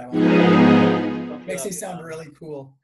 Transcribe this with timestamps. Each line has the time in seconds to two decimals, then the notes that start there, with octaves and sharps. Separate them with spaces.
0.10 G#2 F3 B3 D#4 G#4